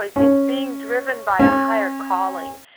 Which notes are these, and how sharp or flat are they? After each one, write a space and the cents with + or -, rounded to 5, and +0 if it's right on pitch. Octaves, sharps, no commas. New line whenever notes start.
C#4 -5
C#4 -35